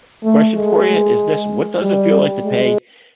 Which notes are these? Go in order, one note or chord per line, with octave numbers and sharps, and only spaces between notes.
A3
G#3
G3
G#3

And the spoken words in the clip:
question for you is this: What does it feel like to pay